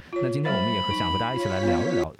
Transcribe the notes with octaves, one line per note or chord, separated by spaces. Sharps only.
F4 C#5
F#3 G3 C5 B5
D#4
F4 C#5 B6
B3 C#4 F5